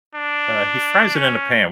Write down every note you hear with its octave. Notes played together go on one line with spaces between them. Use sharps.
D4
C#4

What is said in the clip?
uh, he fries it in a pan.